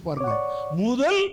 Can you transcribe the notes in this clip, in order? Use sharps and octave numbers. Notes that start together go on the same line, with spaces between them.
C#5 D5 F#5 C#6 D6